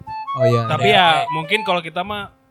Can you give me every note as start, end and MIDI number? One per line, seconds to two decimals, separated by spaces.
0.06 0.24 81
0.26 0.36 85
0.38 0.50 76
0.50 0.59 86
0.63 0.79 87
0.80 0.99 77
1.01 1.08 85
1.13 1.22 77
1.26 1.41 83
1.42 1.49 74
1.54 1.70 81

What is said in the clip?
oh ya Tapi ada- ya mungkin kalau kita mah